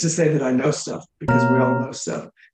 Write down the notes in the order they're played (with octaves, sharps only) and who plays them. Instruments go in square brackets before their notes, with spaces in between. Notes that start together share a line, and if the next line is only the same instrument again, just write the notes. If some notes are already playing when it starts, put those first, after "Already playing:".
[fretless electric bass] B2 A#3 [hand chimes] C#5 A#5 F6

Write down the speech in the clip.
to say that I know stuff because we all know stuff.